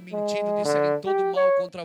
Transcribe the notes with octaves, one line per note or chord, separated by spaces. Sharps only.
G#3
D3
G4
C#5